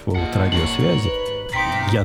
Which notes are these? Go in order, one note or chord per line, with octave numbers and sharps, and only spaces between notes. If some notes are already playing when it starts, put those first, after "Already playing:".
A#2 F4 G#4 D#5 F#5 A5
A#4 C#5 F#7
B4
B2 C4 D#4 G5 A#5 C6 D6 B6